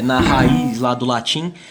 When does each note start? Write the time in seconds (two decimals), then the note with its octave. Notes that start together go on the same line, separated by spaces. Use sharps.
0.19 F4
0.26 C#4
0.32 D4
0.39 E3
0.45 B3